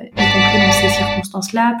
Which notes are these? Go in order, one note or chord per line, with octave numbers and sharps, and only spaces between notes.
G1 G#2 D5 F#5 A5 B6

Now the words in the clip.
y compris dans ces circonstances-là.